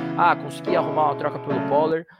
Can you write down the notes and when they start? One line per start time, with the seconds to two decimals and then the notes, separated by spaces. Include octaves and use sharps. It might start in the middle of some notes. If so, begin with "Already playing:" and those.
Already playing: C#3 E3 B3
0.66 B2 G#3 C#4 E4
1.50 C#3 F#3 A3 C#4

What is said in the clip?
Ah, consegui arrumar uma troca pelo Pollard.